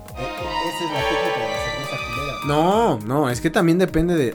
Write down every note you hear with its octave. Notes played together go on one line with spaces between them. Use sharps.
D#4 F4 C5 D#5 D#6
A#5 B5
A4 B4 C#5 D5 G5
D5 B6
D6 D#6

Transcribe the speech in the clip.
eh, eh, esa es la técnica de la cerveza culera. No, no, es que también depende de.